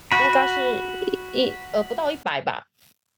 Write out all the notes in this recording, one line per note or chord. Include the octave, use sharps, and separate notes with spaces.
F#4 B5